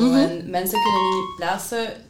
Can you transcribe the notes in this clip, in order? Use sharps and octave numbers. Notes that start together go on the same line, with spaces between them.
A#5
C6
C#6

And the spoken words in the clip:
Mhm. En mensen kunnen niet plaatsen.